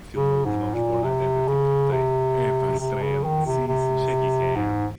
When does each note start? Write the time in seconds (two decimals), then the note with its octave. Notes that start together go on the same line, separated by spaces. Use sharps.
0.16 C#3
0.45 G#2
0.75 A#2
1.04 C3
1.48 C#3
1.92 C3
2.80 C3
3.02 C#3
3.24 D#3
3.46 C3
3.68 C3
4.56 G#2